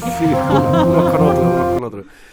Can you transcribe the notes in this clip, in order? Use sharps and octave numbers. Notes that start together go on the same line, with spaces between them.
F2 A#3
G1 A#3
C4
G1
D#4
F2
F2 F4
F2
G4
F2
F4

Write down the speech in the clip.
Sí, unos, con otros, unos con otros.